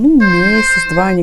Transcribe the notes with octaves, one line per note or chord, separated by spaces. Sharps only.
C5